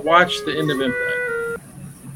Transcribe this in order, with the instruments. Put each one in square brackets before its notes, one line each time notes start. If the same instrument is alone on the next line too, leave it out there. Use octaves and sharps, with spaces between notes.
[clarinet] C#5
G#4
G4
G4
F#4
G4
B4
A#4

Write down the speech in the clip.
watch the end of Impact?